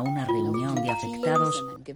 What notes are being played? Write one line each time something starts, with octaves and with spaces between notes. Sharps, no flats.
G5
F4
G#4
F5
A#5
B4
D#6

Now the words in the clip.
una reunión de afectados